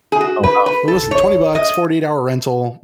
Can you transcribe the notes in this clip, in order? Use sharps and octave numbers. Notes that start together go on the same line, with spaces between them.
G#4
F#4
B4
B4
A4
C#5
D#5